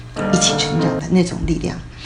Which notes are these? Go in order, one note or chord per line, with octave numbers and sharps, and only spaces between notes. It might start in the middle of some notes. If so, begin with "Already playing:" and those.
D#2 D3 G3 D4 D#5
F5
F1 D#2 D3
A#2 A3 C4 D#4